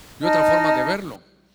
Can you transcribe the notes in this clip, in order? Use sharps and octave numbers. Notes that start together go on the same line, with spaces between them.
D#4 D#5 A5 F6